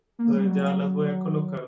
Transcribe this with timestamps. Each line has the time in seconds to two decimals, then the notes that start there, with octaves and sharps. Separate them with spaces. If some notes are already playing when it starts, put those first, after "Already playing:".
0.19 A#3
0.32 G3
0.45 F#3